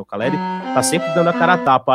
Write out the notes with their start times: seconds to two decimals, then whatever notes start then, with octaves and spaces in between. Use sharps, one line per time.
0.21 F#3
0.63 C4
0.99 E5
1.33 B3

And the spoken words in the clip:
O Caleri tá sempre dando a cara a tapa.